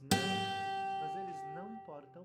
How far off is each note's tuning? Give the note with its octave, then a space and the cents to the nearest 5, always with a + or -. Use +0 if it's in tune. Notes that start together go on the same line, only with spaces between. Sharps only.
G4 -15